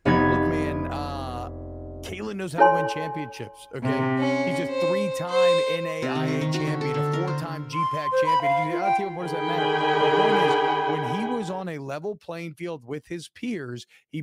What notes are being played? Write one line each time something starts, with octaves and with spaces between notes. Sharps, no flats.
F1 B3 D#4 B5 G#6
E4 A4 C#5 G#5 C6
C3
C#4
C5
C5
C3
D#3
C#6
D#3
F#4
D3
A4
D3
A#4
C5
C6
C5
B5
F5
F4
G5
D3 D#3 G#4 G5 G#5 B5